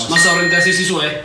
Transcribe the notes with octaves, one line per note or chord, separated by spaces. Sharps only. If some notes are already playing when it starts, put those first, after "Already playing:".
A#6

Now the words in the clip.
masa orientasi siswa ya.